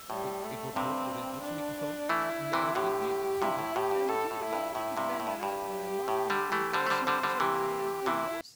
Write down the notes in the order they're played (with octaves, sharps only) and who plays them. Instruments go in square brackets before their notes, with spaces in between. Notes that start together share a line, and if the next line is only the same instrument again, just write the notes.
[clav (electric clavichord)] A2 [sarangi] G3
[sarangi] A3
[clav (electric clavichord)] G2 C3 [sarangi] C4
[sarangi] D4
[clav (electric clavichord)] E3 A3 [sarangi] E4
[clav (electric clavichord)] C3 E3
[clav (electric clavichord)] A2 D3 [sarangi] G4
[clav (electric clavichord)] G2 C3 [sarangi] E4
[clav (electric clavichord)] A2
[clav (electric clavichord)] A2 [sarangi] G4
[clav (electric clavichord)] G2
[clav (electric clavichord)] A2 [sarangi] A4
[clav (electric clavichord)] A2
[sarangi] E4
[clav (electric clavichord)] G2
[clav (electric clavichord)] A2 [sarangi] E4
[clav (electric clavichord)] G2 C3
A2
G2
[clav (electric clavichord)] G2 [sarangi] G4
[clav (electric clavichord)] A2
D3 G3
E3 A3
[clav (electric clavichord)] D3 G3 [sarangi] C5
[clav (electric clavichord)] A3
D3 G3
[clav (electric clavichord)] D3 G3 [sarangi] C5
[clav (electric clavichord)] D3 G3
[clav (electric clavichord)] C3 E3 [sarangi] G4
[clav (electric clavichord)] C3 E3 [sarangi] E4